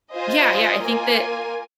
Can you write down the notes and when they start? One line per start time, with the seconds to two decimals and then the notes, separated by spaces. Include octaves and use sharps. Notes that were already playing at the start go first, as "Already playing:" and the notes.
0.14 F4 C5 D#5 G#5
0.81 A#3 F4 A#4 G#5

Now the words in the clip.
yeah yeah. I think that